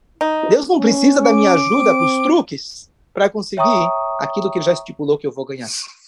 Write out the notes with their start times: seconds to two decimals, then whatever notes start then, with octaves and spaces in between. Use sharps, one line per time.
0.21 D#4
0.78 C#4
1.25 D6
1.76 C4
3.57 C#5 E5 G5 A#5 C#6 D#6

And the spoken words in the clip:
Deus não precisa da minha ajuda para os truques para conseguir aquilo que ele já estipulou que eu vou ganhar.